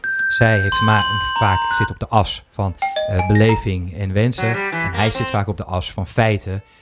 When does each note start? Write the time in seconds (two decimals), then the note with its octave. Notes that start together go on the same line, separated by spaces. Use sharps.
0.04 G6
0.19 G6
0.72 C6
0.99 F#7
1.36 A#5
1.71 F#6
2.82 G5
2.96 D#5
3.19 G#5
3.35 A#6
3.49 A#5
4.38 F#3
4.54 G3
4.72 E3
4.94 A#3
5.15 C4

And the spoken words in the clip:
zij heeft ma- vaak zit op de as van eh, beleving en wensen. En hij zit vaak op de as van feiten